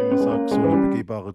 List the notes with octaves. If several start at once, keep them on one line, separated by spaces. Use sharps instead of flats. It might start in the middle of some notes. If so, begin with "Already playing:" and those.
Already playing: B3 C#4 C#5
C#4
G#3
A#3 C#4
G#3 C#4
E3
G3 C#4